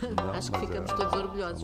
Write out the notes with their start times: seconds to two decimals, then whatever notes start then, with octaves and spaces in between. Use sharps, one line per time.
0.18 G3
0.54 F#3
0.89 G3
1.01 G3
1.13 A3